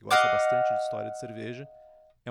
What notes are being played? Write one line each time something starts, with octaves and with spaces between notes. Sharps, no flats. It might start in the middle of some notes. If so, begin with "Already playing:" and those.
D#5 F5 F#5 D6